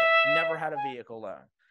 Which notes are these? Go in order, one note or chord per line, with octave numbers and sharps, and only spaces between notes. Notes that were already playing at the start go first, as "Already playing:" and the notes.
Already playing: E5
G#5